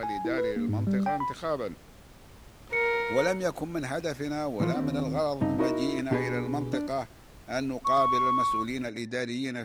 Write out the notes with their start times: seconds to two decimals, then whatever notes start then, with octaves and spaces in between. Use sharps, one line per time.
0.03 G#5
0.25 E4
0.38 B4
0.56 A#3
0.69 G#2
0.87 G3
1.06 G5
1.20 B5
2.73 A#4 C#7
4.60 A2 E3 F3
4.74 D#2 C4
5.41 G2 C#3 D#4
5.58 D#4 E4 F#4 A#4 C#5 D#5
6.11 B2 D4 G4 G#4 B4
6.73 D4
7.85 C#6